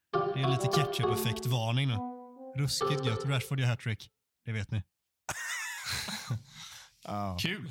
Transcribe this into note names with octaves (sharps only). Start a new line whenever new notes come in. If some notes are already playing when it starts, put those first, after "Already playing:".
G3 F4 G4
E4 F#4
G3
F4 G4
A3 F#4 G#4
B3
C4
C4 G4 A4
A4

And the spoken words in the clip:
Det är lite ketchup-effekt-varning nu. Ruskigt gött. Rashford gör hattrick. Det vet ni. ja, Kul!